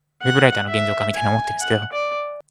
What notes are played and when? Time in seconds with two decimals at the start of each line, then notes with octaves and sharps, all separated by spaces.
0.23 F#5
0.69 E5
1.15 G#5
1.61 F#5
1.92 D5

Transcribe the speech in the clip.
Web ライターの現状かみたいな思ってるんですけど。